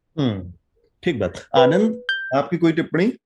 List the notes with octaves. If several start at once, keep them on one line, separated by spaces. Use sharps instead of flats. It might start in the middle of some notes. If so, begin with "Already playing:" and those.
B4
G6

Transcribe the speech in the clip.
हम्म, ठीक बात। आनंद आपकी कोई टिप्पणी?